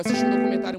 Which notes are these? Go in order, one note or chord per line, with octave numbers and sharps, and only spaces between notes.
A3 B3 G4